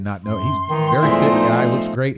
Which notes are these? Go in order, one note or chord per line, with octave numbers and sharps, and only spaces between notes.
F#2 C6
D#3 E3
A#2 F3 G#3 A3 B3 C4 E4
D#4 C5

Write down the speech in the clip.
not know. He's very fit guy, looks great.